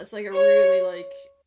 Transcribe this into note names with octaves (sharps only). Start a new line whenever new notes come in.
C#5